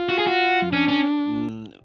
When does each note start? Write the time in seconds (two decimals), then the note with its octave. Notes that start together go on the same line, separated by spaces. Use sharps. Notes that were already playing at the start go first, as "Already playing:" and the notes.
Already playing: F4
0.09 F#4
0.18 G#4
0.26 F#4
0.73 C#4 D4
0.88 C#4